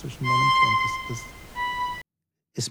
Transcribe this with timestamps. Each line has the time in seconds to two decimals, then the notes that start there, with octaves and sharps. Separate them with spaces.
0.25 C6
1.56 B5